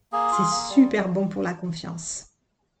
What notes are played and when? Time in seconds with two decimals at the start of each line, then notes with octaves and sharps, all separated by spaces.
0.12 A#3 G#4
0.32 F4
0.51 A#3
0.70 G3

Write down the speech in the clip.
c'est super bon pour la confiance.